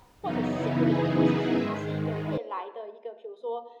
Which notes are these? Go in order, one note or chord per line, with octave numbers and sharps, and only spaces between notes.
F#2 C#3 E3 B3 D#4
E4
G#4
B4
G#2 D#3 G#3 E5